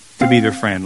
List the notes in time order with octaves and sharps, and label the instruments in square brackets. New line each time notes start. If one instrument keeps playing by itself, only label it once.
[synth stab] C4 F5